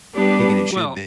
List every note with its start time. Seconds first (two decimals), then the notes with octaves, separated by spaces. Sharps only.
0.14 G3 B3 D4 G4 B4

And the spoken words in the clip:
thinking it should well, be.